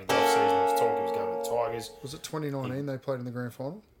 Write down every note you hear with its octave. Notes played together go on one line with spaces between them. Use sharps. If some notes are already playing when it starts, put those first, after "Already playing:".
A#3 C#4 F#4 A4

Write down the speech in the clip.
in the off season. There was talk he was going to the Tigers. Was it 2019 he, they played in the grand final?